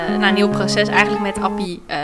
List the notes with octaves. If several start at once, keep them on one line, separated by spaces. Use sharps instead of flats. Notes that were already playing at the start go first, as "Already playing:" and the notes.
Already playing: F#4
G#3
G#3
C#3
G#3
G#4
A4
G#3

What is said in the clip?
nou, een heel proces eigenlijk met Appie